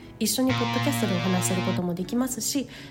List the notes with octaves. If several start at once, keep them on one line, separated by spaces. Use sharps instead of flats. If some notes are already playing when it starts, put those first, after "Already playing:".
A#2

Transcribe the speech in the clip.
一緒にポッドキャストでお話しすることもできますし、